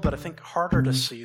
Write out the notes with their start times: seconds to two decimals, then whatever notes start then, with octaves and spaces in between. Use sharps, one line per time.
0.04 D3
0.72 C3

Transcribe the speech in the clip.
but I think harder to see